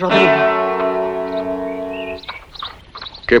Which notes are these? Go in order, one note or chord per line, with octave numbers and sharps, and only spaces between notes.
F#2 A3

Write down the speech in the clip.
Rodrigo. ¿Qué